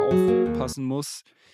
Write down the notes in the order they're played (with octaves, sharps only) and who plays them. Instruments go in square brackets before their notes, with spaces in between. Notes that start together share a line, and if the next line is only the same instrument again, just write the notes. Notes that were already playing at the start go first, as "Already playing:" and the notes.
Already playing: [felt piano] G#4
[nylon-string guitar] F#3
A#3
D#2